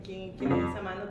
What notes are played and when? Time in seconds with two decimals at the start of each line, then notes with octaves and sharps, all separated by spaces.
0.40 C3
0.45 C#3
0.50 F2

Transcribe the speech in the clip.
quién, quién es esa mano